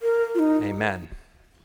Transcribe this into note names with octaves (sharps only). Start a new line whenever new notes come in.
A#4
F4
D#4